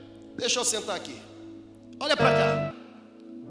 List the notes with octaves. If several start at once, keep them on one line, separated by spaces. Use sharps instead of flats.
G1 D3 A#3 D4 E5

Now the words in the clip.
Deixa eu sentar aqui. Olha para cá.